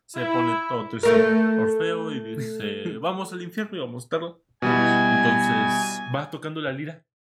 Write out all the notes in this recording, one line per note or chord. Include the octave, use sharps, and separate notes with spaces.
E4
A3 A#4
B2 G3 E4 G#5